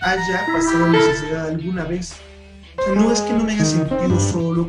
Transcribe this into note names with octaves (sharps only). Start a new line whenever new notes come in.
F#5
A#5
E4
G4
A4 A#4
C5
G#3
D#3
C4
G2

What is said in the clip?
haya pasado necesidad alguna vez. O sea, no es que no me haya sentido solo,